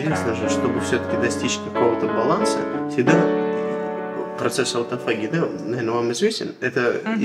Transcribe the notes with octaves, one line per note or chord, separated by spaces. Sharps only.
F#2
D3 G#3 C#4
F#2
D3 G#3 C#4
G#3
C#4 E4 A4
G#3
C#4 E4 A4
D3
F#3 A3 D4 F#4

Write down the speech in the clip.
Интересно же, чтобы все-таки достичь какого-то баланса, всегда процесс аутофагии, да, наверное, вам известен, это угу.